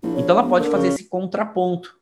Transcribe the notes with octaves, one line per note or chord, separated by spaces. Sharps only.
A#1 E4
C#5
B3
D3 A#4
C#3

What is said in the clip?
Então ela pode fazer esse contraponto.